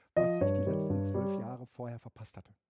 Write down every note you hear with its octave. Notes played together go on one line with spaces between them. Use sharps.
F3 D#5
G2 C#5
D#3 G3
G2
G3